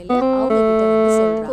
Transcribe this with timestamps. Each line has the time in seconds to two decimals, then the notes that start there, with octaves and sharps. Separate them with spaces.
0.09 B3
0.21 C4
0.50 A3